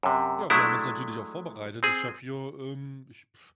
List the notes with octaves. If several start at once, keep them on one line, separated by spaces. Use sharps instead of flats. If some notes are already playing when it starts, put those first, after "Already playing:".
F#2 C3
F#3 G#3 A3 D4 E4
C4 G#4